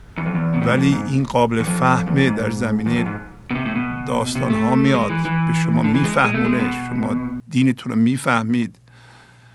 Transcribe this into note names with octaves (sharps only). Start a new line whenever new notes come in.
E2
F2
E2
B2
A2
G#2
F2
G#2
E2
F2
E2
F2
G#2
E2
F2
G#2
B2
C3
A2
B2
C3
A3
G#3
E3
E3
D3
E3
G#3
G#3
A3
G#3
B2